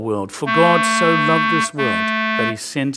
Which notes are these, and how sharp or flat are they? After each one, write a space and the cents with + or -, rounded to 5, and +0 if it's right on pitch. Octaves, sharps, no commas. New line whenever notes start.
A3 +25
A3 -5